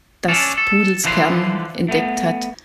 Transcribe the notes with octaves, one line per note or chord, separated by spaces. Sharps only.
C#4 D4 A4
A4
D3 E3 F3 B4 A5 C6
A3 B3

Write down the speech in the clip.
das Pudelskern entdeckt hat.